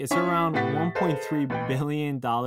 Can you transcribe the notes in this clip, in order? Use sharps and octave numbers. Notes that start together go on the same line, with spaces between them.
C#4 E4 C#5 E5 G#5 C#6
A2 G4 B4 F#5 A6 B6
G#4 A4 B4 C5 D#5 F5
A1 B4 G5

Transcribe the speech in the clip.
It's around $1.3 billion